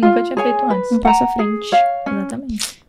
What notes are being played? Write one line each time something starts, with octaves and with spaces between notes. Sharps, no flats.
F4
G#4 C#5 G#5
B4
F#5 A#5
G#4
C#5 F5
C#4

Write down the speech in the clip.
nunca tinha feito antes. Um passo à frente. Exatamente.